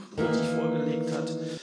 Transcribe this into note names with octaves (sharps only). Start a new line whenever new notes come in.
D#3 E3 A#3